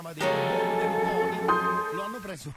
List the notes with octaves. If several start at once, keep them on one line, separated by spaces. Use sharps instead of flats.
F2 F#3 G#3 A#3 C#4 G4 A4
C6 D#6 G6